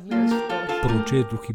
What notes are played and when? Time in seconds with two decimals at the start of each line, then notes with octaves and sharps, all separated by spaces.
0.11 A#3 F4 A4
0.31 G4 A#4
0.49 F4 A4
0.69 F4 A4
0.88 A3 G4 A#4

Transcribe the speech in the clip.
гледаш втори. Прочетох и